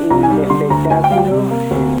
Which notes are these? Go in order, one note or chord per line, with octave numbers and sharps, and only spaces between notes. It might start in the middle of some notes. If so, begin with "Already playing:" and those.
Already playing: D4
C2 A#5
G#5
G3
D3 C6
D2 A#5
D2 G#5
G5
G3 F5
G5
C3
A#3
D2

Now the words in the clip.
un espectáculo en